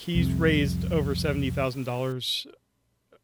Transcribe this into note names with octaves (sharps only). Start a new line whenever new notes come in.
C2 F2 C3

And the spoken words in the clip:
He's raised over seventy thousand um, dollars